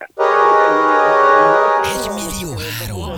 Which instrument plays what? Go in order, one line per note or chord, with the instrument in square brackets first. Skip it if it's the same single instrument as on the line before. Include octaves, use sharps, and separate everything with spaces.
[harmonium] G4 G#4 A#4 B4 C#5 D#5